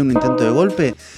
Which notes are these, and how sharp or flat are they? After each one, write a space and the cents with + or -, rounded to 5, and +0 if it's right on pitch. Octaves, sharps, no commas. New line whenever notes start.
D#4 +0 B4 +40